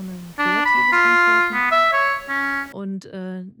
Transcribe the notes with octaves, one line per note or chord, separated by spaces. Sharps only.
D4
B5
F4
B3
E5
C#5
C#4